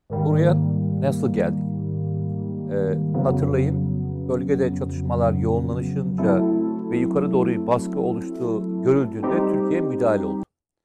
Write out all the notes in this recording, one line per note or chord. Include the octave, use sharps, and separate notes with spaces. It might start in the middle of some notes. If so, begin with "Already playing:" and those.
G#2 D#3 G3 A#3
F2 C#3 F#3 B3
F#3 A3 C4 E4 A4
G3 C4 D#4 G4